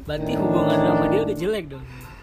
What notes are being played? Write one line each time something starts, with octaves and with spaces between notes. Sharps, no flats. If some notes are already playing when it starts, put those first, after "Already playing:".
A2 D#3 C#4 D4